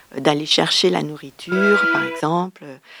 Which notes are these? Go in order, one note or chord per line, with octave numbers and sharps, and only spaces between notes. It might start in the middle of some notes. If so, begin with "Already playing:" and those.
E4 B4 F6